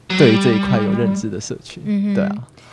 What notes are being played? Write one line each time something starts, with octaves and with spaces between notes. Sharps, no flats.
F#3
G3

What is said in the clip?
对于这一块有认知的社群，嗯哼，对啊。